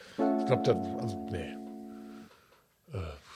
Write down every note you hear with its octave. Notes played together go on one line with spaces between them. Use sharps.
A3 C#4 F4 A4 E5 F#5